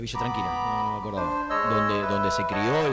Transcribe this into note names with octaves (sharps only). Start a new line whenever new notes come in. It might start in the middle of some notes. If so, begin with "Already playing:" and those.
B3 A#5 B5 D6
D4 C5
G#3 C#5 D#5 E6
B4 E5
C#5 D#5 F#5 A5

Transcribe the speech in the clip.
Villa Tranquila, no, no me acordaba. Donde, donde se crió y